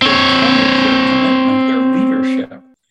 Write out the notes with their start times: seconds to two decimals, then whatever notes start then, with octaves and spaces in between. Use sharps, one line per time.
0.02 C4 C#5